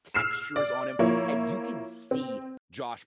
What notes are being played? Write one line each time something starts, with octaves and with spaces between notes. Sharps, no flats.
E6 F6 C7 E7
D5
F3 A#3 E4 C#5
C4